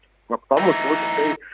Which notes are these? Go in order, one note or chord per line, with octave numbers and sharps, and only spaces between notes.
E3 D#4